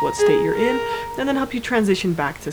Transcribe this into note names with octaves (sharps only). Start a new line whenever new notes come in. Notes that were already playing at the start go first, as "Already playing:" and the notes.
Already playing: A#5
G#4
A#4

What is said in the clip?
what state you're in and then help you transition back to